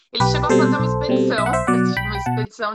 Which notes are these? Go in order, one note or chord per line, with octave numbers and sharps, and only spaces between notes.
B1 G4 B4
B2 G3 C4 A4 C5
B1
B2 G3 C4
B1 E5
F#5
C5 E5
B2 F#3 D5 F#5
B1 G5 B5
G5
B2 F#5 A5